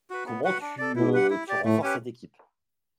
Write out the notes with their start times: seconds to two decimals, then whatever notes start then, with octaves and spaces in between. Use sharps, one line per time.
0.10 F#4 B4
0.27 B3
0.44 F#4 B4 F#5
0.61 D4
0.78 A4 D5
0.95 B2 E4
1.14 B4 F#5
1.30 E4
1.47 G4 D5
1.65 A2 A3
1.82 C#4 G4 B4